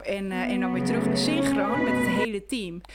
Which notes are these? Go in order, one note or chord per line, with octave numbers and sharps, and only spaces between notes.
B3
C#3 F#3 A3
C#4
B2 A3 B4